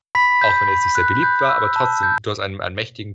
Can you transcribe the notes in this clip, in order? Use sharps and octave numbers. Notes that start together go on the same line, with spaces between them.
B5 B6
G6
B5
F#6
B5 G6
E6
A5
G6